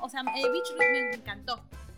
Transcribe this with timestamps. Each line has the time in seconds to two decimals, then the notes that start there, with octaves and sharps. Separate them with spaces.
0.27 A5
0.44 B4
0.79 B4 G#5 B6 D7